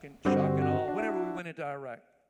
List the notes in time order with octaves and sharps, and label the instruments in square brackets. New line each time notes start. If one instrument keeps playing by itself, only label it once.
[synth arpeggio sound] G2 D3 G3 C4 [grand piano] F#4
[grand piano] F#4
D4
E4